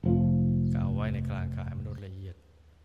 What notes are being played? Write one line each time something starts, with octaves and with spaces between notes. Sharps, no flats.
F1 F3